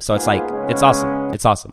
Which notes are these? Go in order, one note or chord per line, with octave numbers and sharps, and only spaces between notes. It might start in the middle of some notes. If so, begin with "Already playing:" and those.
G#2 A#3 B3 F4 G#4
C#3 G#3 B3 C#4